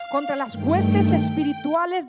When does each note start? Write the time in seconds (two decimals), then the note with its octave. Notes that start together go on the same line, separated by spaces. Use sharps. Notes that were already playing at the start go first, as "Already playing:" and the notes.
Already playing: F5
0.50 G2 D#3 A3 G5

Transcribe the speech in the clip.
contra las huestes espirituales